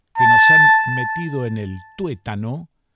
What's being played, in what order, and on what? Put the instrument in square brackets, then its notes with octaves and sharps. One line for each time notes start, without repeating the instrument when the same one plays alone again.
[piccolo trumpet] A5